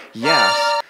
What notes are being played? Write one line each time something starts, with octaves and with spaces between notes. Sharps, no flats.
D5 A#5 F6